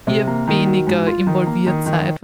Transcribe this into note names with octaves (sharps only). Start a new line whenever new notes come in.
C3
A#3
D#3
F#3
G#2
F4
D#3
A#3
D#3
D#3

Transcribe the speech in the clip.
ihr weniger involviert seid,